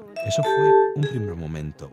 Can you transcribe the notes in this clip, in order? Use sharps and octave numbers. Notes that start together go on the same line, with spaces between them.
E5
G4 A4 A5
G#4